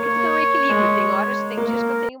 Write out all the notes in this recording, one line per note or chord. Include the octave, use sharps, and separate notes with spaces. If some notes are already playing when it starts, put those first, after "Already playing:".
Already playing: A#3 C#5
G#3
A#3 A#4